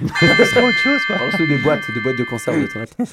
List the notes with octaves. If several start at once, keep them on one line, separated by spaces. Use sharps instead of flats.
D6 G6 A6 C7 D#7 G7